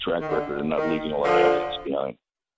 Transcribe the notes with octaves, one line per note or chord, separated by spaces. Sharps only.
D#3
D3
D#3
D3 F3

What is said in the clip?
track record and not leaving a lot of evidence behind.